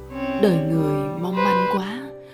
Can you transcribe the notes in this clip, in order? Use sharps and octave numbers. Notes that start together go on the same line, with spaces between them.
C4 C#4 C#5
G3
B4 C5